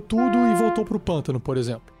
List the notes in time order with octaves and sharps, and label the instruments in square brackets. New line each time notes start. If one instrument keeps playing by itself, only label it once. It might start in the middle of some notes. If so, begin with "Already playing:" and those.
[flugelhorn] F4